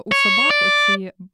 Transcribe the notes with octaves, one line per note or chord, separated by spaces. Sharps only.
C#5
D5